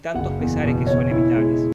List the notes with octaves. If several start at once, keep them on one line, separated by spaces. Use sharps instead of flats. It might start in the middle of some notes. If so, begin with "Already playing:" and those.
F#1 F#5
E2
B2
B2 C#5
E4
G#3